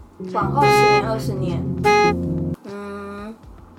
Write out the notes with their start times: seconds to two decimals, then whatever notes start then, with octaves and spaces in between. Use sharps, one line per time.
0.20 F#3
0.41 C#2
0.61 C3 G#4
0.82 C4
1.02 C3
1.23 F#1
1.43 F2
1.64 F#3
1.84 A#3 G#4
2.04 F2
2.26 D#3